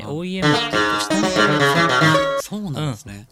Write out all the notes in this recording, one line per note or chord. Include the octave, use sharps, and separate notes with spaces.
D3
A#3
G#2
D#4
F#3
G#2
D3
C#3
E3
B2
D#3
C#5